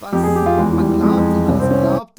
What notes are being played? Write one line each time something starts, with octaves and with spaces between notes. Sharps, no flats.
F2 G4
G#4
F2
G4
F2 F4
E2 G#3
E3
G3
E3
F2 G#3
F2
E3
C2 C#4
C4
C2
C#4
E4